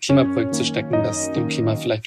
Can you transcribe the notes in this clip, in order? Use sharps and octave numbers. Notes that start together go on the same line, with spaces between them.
F#2 C#4 C#5
D#3 A#3 D#4
F#2 D#4 D#5
D#3 A#3 D#4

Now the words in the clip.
Klimaprojekt zu stecken, das dem Klima vielleicht